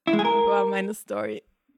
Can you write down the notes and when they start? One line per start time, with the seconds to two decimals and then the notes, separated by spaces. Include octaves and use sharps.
0.07 E4
0.13 G#3
0.19 G#4
0.25 A#4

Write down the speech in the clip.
war meine Story.